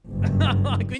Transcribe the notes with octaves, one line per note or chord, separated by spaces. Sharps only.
F#1 G2